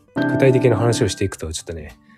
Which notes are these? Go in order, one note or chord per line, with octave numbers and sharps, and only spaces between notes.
C3 E3 D4 G6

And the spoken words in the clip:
具体的な話をしていくと、ちょっとね、